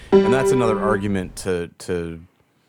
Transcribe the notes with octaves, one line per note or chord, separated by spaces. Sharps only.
G3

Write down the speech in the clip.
And that's another argument to to